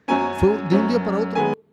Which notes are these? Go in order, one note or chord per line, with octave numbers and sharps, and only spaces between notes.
F#2 F#3 C#4 G#5
F#2 F#3 C#4
D#3 G#3 B3 G#5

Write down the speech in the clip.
fue de un día para otro,